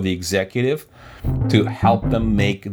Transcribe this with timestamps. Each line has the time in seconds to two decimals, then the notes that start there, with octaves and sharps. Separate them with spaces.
1.24 D#1 C3
1.41 A2 C4
1.82 G#2 F#3 G#3
2.02 F1 D3 C4
2.20 F#1
2.38 G2 C3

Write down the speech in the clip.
the executive to help them make